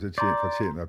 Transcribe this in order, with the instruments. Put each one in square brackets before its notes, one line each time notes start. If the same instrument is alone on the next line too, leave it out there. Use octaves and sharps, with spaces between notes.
[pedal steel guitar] D5 [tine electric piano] A#5 C6 G6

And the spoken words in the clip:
det fortjener at